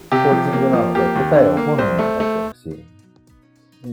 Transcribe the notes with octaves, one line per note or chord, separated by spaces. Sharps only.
C3 G4
F3
A#3
F3
A#3 G4
D#2
D3
A#3
C2 C5
A3
A3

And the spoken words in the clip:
コーチングなので答えを本人に出してほしい。